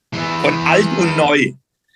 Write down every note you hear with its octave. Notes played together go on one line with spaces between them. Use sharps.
E3 B3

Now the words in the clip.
von alt und neu,